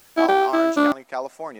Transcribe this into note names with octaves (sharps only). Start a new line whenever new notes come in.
E4
G4
E4
D4